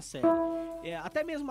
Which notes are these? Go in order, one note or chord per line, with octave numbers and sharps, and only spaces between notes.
E4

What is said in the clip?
série. É, até mesmo